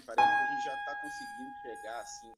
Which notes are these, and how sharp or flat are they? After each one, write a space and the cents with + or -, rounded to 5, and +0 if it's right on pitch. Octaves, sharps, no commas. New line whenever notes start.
G#5 -25